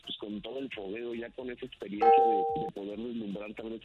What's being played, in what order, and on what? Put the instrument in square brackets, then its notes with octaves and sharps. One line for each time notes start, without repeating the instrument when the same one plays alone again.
[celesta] A#4 G5